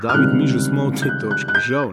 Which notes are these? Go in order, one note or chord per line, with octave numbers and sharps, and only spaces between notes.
F6
C#2 C3 D#3 G3 C4 F#6
G6
F#6
F#6
F#6
G6